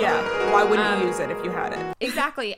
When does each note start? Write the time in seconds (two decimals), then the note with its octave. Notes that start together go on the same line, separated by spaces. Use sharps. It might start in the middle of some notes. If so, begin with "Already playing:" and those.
Already playing: A#1 G#2 F#3 A#3 B4 C#5 D#5
0.09 A#4
0.26 A#4
0.34 G#4
0.40 F#4
0.48 G#4
1.76 E3 F#4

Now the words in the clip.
yeah why wouldn't Um, you use it if you had it Exactly.